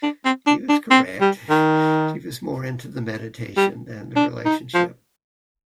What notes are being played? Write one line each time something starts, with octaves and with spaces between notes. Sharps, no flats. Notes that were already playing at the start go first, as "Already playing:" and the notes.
D4
C4
D4
D4
C4
G3
D#3
G3
D4
D#4
F3